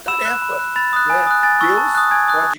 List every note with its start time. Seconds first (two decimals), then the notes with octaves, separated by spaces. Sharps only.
0.08 B5 E6 E7
0.25 F#6
0.42 B5
0.59 F#6
0.76 B5 A6
0.93 D#6 F#6
1.10 G#5
1.27 D#6 F#6
1.43 G#5 A6
1.61 C#6 E6
1.77 A5
1.95 D#6 F#6
2.11 G#5 G#6
2.28 D#6 F#6